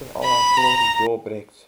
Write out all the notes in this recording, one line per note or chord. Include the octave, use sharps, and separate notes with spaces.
B5
A#5